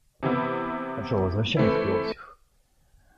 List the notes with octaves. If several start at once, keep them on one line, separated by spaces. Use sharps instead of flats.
C3 E3 B3 E4
E3 A3 C4 E4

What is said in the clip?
Хорошо, возвращаясь к Иосифу.